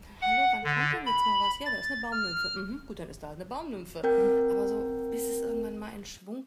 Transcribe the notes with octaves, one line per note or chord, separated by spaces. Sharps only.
F#5
D3
B5
A6
F6
C4 A#4 G5 G6